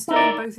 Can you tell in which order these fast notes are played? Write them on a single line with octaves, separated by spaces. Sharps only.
E4 D#4 A#4 D5